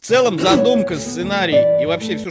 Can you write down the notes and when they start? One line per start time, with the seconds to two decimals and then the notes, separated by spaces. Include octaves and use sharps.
0.09 C#3
0.24 E3
0.41 E3
0.47 B4
0.56 B3 C#5
0.73 D2
0.89 D2
1.05 B3
1.21 D2
1.38 F#3
1.52 E3 D5
1.69 G2
1.85 G2
2.01 A3